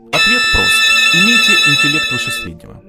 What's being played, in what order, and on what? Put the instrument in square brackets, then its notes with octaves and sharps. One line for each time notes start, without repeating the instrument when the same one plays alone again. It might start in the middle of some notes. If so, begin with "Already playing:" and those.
[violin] E6 A6